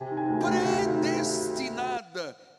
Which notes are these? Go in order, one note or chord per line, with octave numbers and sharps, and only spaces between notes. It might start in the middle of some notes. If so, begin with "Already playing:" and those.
Already playing: C3 G#5
D#3
G#5
D2
G5
D2
C3 F5
D#3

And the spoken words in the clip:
predestinada.